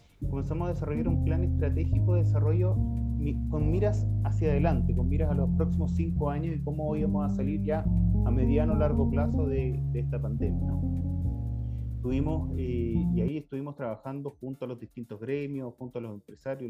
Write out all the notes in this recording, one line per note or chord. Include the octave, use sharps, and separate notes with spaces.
G1 F2 C#3 C#4
A#3
E1 E2 C3 C4
G#1 G#2
C2 A#2 A#3
G#1 G#2
E1 E2 C3 F3
F1 E2 C3 F3
C#2 C#3
G#3
G#1 G2 G3
A#1 G#2 F3
G#3
A#3
F1 E2 C#3 G#3
A#3
A#3
C4
C#2 C#3
F1 F2 C#3 C4
C#4
C4
C#4
C2 A#2 C#4
F1 E2 C3 C4
C2 A#2 F3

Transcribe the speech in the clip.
comenzamos a desarrollar un plan estratégico de desarrollo con miras hacia adelante, con miras a los próximos cinco años y cómo íbamos a salir ya a mediano o largo plazo de, de esta pandemia. ¿no? Tuvimos, eh, y ahí estuvimos trabajando junto a los distintos gremios, junto a los empresarios,